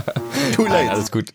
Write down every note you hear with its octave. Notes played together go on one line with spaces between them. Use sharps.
A#2
A#2
A2 A5
A2